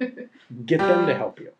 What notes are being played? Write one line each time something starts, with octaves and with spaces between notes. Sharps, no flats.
G3 G4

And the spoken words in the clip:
Get them to help you.